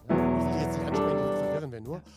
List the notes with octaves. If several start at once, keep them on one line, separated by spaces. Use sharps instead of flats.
E2 B2 F#3 B3 E4
G3 D4 A4